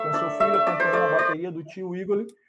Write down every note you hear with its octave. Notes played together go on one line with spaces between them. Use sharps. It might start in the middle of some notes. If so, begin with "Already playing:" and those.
Already playing: F#3 A3 E5
D4 D5
A3 E5
E5
D4 D5
C5
A3 D5
D5